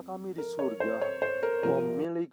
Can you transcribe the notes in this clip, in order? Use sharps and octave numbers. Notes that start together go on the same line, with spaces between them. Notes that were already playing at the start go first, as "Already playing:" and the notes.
Already playing: F2
A#4
C#5
C5
C#5
C5
A#4
C2 C3 F3 A#3 F4 A#4